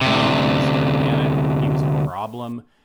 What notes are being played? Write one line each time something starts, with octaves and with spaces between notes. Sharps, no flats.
D2 C3